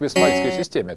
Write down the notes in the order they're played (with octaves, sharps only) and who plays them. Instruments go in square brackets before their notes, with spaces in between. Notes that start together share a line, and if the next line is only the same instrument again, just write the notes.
[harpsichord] F#3 C#4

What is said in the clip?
Вестфальской системе,